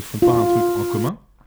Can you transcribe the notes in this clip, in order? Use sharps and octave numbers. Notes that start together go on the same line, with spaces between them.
F4